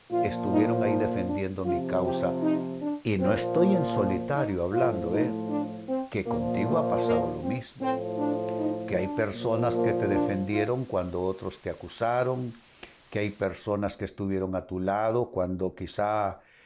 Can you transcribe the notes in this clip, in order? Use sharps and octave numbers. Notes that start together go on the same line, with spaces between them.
A#2 F3 F4
D#4
D#4
D4
C3 F3 F4
G4
D#4
D4
A#2 F3 C4
A#3
D#4
A2 F3 F4
D#4
D4
C4
A#2 F3 A#3
A3
A#3
C4
A2 F3 C4
D4
D#4
D4
A#2 F3
A#3
D4
F4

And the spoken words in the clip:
estuvieron ahí defendiendo mi causa. Y no estoy en solitario hablando, ¿eh? que contigo ha pasado lo mismo que hay personas que te defendieron cuando otros te acusaron, que hay personas que estuvieron a tu lado cuando quizá